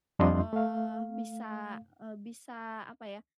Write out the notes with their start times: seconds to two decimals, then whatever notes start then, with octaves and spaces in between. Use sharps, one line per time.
0.19 F2 G3 D4 F4 D#5 C6
0.53 A3 F5